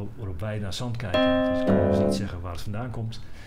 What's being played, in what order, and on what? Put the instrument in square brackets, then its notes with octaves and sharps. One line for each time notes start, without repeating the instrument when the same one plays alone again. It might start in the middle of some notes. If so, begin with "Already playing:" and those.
[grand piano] C4 [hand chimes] D#5
[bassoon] D2 [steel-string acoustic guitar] G2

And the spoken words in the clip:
waarop, wij naar zand kijken... dus kunnen we iets zeggen waar het vandaan komt...